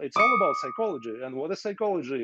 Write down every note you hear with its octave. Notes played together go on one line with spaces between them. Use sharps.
D6 D#6 C#7